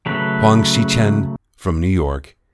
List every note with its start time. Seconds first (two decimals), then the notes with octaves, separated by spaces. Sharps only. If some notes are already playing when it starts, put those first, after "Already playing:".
0.06 C#3 F#3 A3 B4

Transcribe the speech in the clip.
Huang Xichen from New York